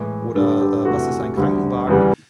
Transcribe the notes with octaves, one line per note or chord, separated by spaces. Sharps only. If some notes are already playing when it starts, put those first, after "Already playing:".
Already playing: A2 E3 G#3
G2 D3 G3 A4
G4
E2 C3 E3 A3 F#4
D2 D3 G3
E2 C#3 E3 G3